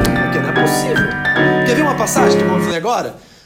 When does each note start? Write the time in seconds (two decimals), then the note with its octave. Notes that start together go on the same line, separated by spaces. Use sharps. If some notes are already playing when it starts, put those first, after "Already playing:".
Already playing: C3 F3 A#3 D4
0.16 A6
0.56 D3 G3 B3 D#4 G#6
0.96 G6
1.25 A6
1.36 D3 F#3 B3 D#4 G#6
2.16 G#2 F3 G#3 C#4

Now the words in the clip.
porque não é possível. Quer ver uma passagem que vamos ler agora?